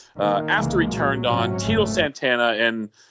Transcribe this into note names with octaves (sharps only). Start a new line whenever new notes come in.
D#3 A#3
C2 C#3 E3 G#3 A#3
A#2 F#3
G#2 C3 F#3 C#4
F#1 A3